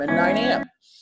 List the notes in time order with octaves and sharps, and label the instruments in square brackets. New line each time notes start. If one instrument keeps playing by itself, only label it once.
[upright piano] G#2 E3 B3 E4 [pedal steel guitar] C#4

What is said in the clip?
and 9 a.m.